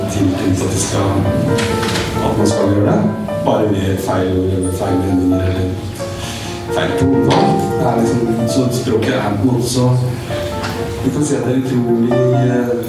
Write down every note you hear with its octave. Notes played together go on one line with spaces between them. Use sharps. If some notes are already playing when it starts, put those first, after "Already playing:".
Already playing: A2 E5
F3
A2
F3
A2
F3
A2 D5
A2 A#4
F3 A4
A2
F3 A4
A2 A#4
D5
A2 C#5
A2
A2
A2 D5
E3
A2
F3
F3
F3
F3 A4
G4
F3 A4
F3 F5
F3 E5
A#2
A#2
F3 C#5
A#2
F3
F3 A#4
C#3 A#4
F3 A#4
F3 G4
F3
A#4
C#3
F3 A#4
F3 F5
D5
F3 E5
A#2
F3
A#2
F3
A#2
A#2
F3
F3 D5
F3 A4
F3 A#4
A#2
F3
A#2
F3
F3
F3 D5
C#3 F5